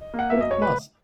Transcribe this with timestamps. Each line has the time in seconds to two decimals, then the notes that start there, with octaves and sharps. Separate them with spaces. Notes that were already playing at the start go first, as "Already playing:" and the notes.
Already playing: D#5
0.13 A#3
0.19 F#5
0.30 E5
0.37 F#2 D#5
0.51 C#5
0.62 B4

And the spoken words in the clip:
これ、まあ、